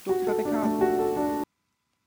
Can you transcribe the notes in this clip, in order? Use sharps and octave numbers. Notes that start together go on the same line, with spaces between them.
F#4
A4
D4
A3
F#4
A4
D4